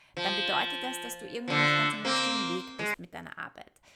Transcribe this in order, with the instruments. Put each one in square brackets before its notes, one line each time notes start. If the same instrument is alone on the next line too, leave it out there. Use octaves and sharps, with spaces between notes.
[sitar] F3
D3 F3
A#3 C4
G#3